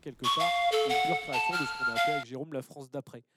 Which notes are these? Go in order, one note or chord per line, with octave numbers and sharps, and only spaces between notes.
C#6
F5
A4
F#5
A5
F6
F5